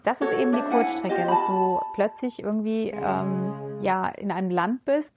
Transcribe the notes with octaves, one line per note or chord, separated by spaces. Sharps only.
F#4 A4 C#5 F#5
D4 C5 E5
E4 F#5 G#5
F4 G4 D#5
A5 B5
C#3 G#3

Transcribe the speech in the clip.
das ist eben die Kurzstrecke, dass du plötzlich irgendwie ähm, ja in einem Land bist,